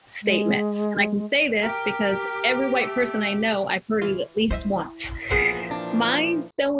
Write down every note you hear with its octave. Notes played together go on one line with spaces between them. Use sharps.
G#3
G4 A#4
A3
E3 F4 D#7
E4 C5 D#5 E5
A#2 E3 F3 B3 G#4 A#4 C5 F#6
D4